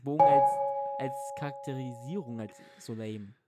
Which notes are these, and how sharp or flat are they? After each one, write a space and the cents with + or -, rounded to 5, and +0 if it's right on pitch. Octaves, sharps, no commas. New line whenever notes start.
C#5 +0 G#5 +0